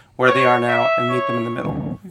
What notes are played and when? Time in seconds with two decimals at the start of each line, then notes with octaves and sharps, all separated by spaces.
0.27 C#5
0.68 E5
1.09 C#5